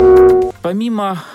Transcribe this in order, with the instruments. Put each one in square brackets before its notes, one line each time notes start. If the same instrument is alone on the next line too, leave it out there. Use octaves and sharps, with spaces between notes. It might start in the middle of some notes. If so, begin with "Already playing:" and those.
Already playing: [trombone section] B2 A#3 F#4